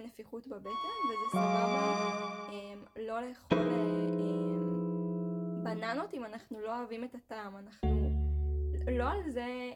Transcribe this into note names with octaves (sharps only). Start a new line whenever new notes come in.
C#6
F#3 G#3 F5 D6
F3 D#4 E4 G#4 B4 C5
D2 A3 F#4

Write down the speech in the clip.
נפיחות בבטן, וזה סבבה אה, לא לאכול אה, אה, בננות אם אנחנו לא אוהבים את הטעם. אנחנו, לא על זה